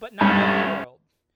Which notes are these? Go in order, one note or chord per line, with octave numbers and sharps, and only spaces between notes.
G2 A3 C#4